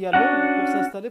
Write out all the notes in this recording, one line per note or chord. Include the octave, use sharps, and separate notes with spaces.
C#4 D4 F#4 F#5